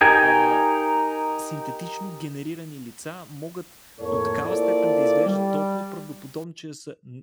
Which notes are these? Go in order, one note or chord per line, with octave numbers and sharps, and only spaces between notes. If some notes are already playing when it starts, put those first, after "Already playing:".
D#4 G4 A#4 G#5
F2 A2 A#3 A4 C#5
A#3 E4 F4 A4 C5 D5
G3